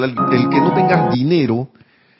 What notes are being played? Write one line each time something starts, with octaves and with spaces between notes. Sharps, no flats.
C#3 F3 G#3 D#6
D#3 G#3 B3 A#5
F#5
F3 G#3 B3 G#5